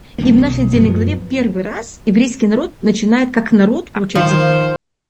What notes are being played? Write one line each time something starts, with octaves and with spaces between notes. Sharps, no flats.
D1 G2 D#3 A#3
B1
F#2 F3 F#3 B3
D#3 F3 C5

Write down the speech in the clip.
И в нашей недельной главе первый раз еврейский народ начинает как народ получать закон.